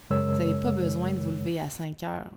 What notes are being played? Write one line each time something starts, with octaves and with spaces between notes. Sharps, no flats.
F#2 C#3 G#3 A#4 C#5 E6